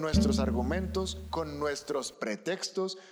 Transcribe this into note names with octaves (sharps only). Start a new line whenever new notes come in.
D#2 G3 A3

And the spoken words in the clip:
nuestros argumentos, con nuestros pretextos,